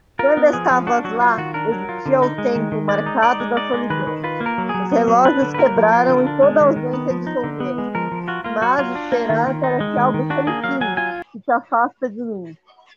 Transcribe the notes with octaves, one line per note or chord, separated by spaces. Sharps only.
F4 A#4
B3
F3 G#4
F3
D4 F#4
F#3 F#4
F4
D#3 F#4
D4 A#4
F#3
F4
D3
D#4
G#3
D#3
D#3
G#3 D5
D#4
D#4 D5
G#3
D#4 D5
G#3
D#3 B4
D#3
F4 B4
A#3
A#4
F#3
G#4
F#3
B3
F#3
D4 B4
D3
B4
A#3 A#4
F3
F4
D3
D4
G#3
D#3
D#3
B3
F3
D#4
D3
B3
G#3
F3 A#4
F3
F4 F#4
A#3 F4
F#3 F#4
F#3 F4
D4
A#3
D#3
D#3
D#4
G#3
D#3
D#3
D4 F#4
A#3 G#4
F#3 F5
F#3 G#5
F4 G#5